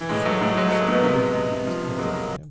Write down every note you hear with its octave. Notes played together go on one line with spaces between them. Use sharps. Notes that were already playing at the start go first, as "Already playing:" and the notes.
Already playing: E3
A2 G#3
F#3 A3
A2 G#3
F#3 G#3
F#3 A3
G#3 A#3
B2 A3 B3
C3
G#3
G#3
C3
F3
C3
F#3 G#3 A#3
C#3